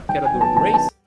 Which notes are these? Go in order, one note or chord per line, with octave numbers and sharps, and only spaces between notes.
D#3 G5
G#5
F#3 B3
A5
D#3 A5
A5